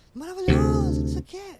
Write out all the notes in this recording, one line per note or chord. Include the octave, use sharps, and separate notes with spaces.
D2 C3